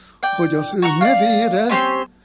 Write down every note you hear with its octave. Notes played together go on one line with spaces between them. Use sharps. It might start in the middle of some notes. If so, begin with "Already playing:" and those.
D5 G5
F#4 A#5 C#6
D5 F5
C4 C#4 G4 C5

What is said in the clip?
hogy az ő nevére